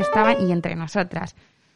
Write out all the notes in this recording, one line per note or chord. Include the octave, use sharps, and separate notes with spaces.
D5
A4
C#5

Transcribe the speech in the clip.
estaban y entre nosotras.